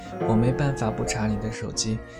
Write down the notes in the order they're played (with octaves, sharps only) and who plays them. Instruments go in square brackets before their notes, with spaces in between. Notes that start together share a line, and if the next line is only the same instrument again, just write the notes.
[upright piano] F#3
[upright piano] F3 A3 [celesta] A4 C5 D#5 F#5
[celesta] A4 C5 D#5 F#5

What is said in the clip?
我没办法不查你的手机，